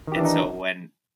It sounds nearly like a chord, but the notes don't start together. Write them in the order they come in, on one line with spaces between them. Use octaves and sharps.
D#3 G4 E3 D4 D#4